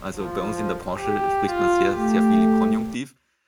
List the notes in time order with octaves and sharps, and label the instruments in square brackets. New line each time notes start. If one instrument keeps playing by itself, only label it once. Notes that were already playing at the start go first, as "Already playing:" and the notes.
[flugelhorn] F3
G4
F4
[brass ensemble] A3 [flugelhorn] G4